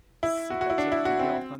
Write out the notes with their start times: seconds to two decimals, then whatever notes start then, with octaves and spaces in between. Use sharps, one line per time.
0.23 E4
0.50 F#4
0.61 F#4
0.70 E4
0.78 D4
0.92 E4
1.05 F#4
1.19 C4